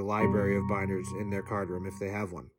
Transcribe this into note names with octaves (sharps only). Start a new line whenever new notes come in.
F#2 B2 G3 A#5 C#6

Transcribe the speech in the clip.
library of binders in their card room if they have one.